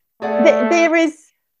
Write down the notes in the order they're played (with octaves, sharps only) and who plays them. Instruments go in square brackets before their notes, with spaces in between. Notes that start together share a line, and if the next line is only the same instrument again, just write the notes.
[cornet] A3 [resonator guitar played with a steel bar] G#4 D5 F#5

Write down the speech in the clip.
th- there is,